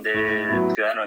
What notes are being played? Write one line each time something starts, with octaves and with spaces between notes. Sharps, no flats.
A2
F#3 B3 E4